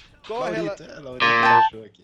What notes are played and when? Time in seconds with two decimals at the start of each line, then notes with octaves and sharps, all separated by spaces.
1.22 A#2
1.43 G5 A5